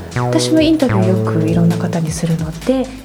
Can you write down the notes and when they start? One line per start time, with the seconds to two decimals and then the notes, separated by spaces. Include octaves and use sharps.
0.16 B2
0.89 A2